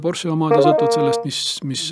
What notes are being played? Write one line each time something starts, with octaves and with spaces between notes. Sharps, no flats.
A#3
C#3
F4
D#4
A#3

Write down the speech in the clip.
Porsche omad ja sõltuvalt sellest, mis, mis Mhm.